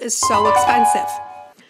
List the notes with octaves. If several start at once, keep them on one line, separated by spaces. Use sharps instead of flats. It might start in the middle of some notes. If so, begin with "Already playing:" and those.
C6
B5
D5
F#5
G#5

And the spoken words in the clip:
is so expensive.